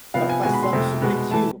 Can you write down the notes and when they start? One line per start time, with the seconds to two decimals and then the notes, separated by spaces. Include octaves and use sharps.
0.14 C3 F3 B3 F5
0.29 G#5
0.43 B2 G#3 B3 G#5
0.53 B5
0.63 C6
0.73 F2 C3 F3 A3
1.02 B2 G#3 B3
1.31 E3 A3 A5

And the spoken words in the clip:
para passar no supletivo.